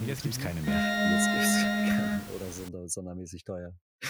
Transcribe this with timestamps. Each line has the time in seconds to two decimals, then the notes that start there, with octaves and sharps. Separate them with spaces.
0.68 G#3 F5 A#6